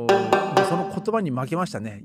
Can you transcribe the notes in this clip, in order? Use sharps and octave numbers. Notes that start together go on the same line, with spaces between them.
G3
G3
G3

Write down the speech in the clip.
もうその言葉に負けましたね。